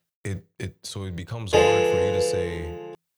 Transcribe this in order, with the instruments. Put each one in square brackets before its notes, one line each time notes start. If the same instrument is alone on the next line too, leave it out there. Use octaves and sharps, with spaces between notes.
[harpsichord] D3 F3 G#3 [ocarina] B4